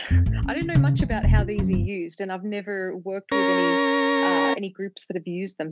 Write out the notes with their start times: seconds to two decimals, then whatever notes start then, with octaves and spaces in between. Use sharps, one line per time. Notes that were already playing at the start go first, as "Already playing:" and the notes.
0.11 F2
0.26 A1
0.43 C#4
0.61 D3
0.75 C#3
0.99 E3
1.11 A3
1.23 E1
1.39 F4
1.58 F#2
1.73 G1
3.32 C#4 A#4